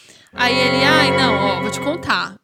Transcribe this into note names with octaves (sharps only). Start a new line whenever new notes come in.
F#2 C#3 C4 F5 B5 C#6